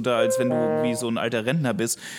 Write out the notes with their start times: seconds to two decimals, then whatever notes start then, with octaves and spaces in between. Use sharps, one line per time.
0.18 C5
0.50 D#3